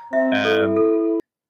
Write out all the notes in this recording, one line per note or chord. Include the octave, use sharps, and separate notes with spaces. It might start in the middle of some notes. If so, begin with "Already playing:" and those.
Already playing: A#5
C4 E5
E4 A4
A4